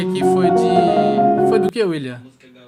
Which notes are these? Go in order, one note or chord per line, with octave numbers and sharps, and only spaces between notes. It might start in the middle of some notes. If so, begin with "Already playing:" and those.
Already playing: F#3
C#3
F#4 F#5
C#3
F5
F#4 F#5
A#3
F#5
G#3 F4 F5
D#5
G#3 F4 F5
C#3 F4 F5
C#3 F#4 F#5